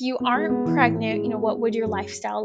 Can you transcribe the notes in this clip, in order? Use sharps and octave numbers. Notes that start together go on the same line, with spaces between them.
B3
G#3
B3
E3
A2
A2
G#3
B3
G#3
G#3
G#3
F#2